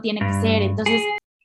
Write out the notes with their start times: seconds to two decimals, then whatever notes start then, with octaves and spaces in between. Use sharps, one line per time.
0.21 G2
0.86 G#4